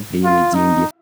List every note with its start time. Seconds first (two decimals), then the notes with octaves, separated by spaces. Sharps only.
0.24 F4
0.54 D#4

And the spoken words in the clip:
время, деньги.